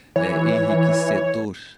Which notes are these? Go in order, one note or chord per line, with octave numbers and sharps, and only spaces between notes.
E3 C#5